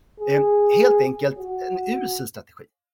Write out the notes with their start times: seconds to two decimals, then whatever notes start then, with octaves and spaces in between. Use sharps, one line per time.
0.20 G#4
1.37 F#4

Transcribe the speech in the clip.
Eh, helt enkelt en usel strategi.